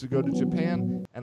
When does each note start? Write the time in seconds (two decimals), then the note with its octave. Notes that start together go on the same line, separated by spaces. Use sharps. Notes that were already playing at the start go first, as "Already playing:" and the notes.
0.12 E3 C#4
0.24 C#4
0.32 F#3 B3
0.53 F#3
0.74 A2